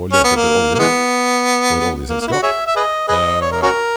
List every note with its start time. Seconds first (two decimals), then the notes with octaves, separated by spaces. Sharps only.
0.13 C#4
0.24 B3
0.36 A#3
0.75 A#3
0.79 E3 G#3 B3
2.10 A#3
2.21 A#3
2.28 E4
2.32 F#4
2.43 G#4 C#5 E5
2.67 E5
2.76 G#4 B4 D#5
3.08 G#4 B4 D#5
3.41 C#5
3.52 A#4
3.63 C#4 F#4 A#4